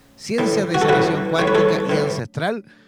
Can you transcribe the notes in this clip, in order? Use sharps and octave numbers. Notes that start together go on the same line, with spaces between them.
A2 E3
F#4
A4
A2 E3 F#4 B4
A2 E3 C#5
B4
A4 C#5
A2 E3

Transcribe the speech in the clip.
ciencias de sanación cuántica y ancestral